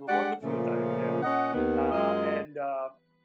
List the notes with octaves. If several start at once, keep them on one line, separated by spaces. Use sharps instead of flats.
G#3 D4 G4 D5 F#5
A#2 C#3 F3 A3 A#3 C#4
A#2 C#4 D#5 F#5
D#2 D#3 B3
F#2 G#3 A#3 F4 D#5